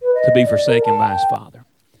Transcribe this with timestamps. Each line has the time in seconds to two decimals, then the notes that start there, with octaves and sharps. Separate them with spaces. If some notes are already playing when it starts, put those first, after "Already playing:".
0.02 B4
0.15 D#5
0.45 D5
0.67 A#4
0.85 A5
1.08 G5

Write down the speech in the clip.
to be forsaken by his Father.